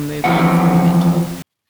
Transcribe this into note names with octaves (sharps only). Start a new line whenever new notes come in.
E3 F3 C4 F#5